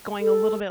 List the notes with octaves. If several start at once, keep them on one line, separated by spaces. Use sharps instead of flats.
A4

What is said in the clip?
going a little bit